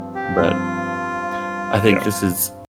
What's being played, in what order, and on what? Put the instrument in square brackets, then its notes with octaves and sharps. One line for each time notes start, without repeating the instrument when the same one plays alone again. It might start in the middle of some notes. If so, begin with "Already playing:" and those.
Already playing: [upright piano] G2 F3 C4
[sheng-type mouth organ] G4
[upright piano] G2 F3 C4 [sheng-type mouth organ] F4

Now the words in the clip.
But I think Yeah. this is